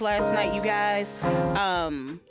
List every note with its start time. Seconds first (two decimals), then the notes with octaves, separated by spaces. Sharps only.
0.18 C#3 G#3 D#4 A#4 D#5
1.22 D#2 C#3 F3 C4 F4